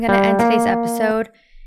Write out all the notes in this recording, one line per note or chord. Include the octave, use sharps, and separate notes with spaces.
G3
A#3